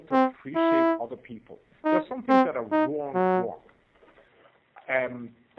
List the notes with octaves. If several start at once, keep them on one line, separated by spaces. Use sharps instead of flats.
C4
E4
D#4
C4
D#4
F#3